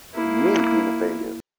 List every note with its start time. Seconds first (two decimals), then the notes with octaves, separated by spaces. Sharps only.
0.14 A#3 E4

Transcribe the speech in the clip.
me being a failure,